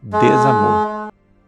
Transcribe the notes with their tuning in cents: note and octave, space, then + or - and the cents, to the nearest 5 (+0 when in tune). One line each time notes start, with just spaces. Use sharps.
G#3 +40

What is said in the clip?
desamor.